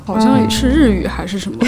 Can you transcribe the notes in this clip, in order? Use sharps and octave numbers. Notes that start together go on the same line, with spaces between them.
A3
B1